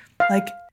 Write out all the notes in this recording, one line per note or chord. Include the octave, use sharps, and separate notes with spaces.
F5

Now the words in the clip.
like